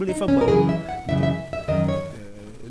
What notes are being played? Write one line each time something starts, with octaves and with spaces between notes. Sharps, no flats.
D#4
C#4
A#4
F#2 C#3 E3 G#4
E5
F#5
F#2 C#3 E3 E5
E5
E5
F#2 D#3 D#5
C#5